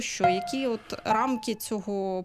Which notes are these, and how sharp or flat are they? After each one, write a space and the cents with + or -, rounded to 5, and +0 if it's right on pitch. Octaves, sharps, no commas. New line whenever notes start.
F5 +5
A5 -25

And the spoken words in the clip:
що, які от рамки цього